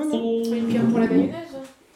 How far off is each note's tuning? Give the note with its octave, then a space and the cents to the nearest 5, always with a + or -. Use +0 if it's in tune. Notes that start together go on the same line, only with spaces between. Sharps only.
A#3 -30